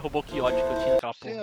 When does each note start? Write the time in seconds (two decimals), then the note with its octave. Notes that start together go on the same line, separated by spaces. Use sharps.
0.29 F3 A#3
0.46 B3 E4 A4 C5
0.76 E4 F#5